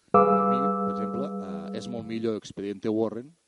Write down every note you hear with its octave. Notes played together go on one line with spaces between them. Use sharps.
G3 G#4 B4 F5 D6 E6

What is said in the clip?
per mi, per exemple, uh, és molt millor Expediente Warren